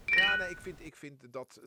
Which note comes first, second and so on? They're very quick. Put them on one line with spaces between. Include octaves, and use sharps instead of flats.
D7 A#6 F#7 D#7 F#6